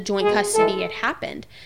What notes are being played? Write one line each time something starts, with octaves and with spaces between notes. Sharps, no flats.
B2 G#3 G#4
A2 E3 G#3 A4